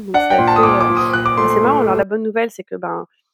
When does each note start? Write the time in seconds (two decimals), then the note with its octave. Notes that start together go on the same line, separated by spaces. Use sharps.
0.14 D4 F#5
0.30 G5
0.38 A#2
0.48 A5
0.56 D#6
0.63 A#2 D6
0.81 D6
0.89 A#2
0.97 D#6
1.13 A#2 F#6
1.26 D6
1.37 A3 C6
1.50 C6
1.63 A3
1.88 A3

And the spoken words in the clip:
Donc, c'est assez, assez marrant. Alors, la bonne nouvelle, c'est que ben,